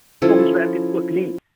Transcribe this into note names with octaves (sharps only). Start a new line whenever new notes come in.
F3 C#4 E4 A4